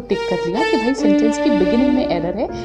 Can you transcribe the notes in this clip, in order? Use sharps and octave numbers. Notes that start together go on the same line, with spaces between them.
A#4
A4
D4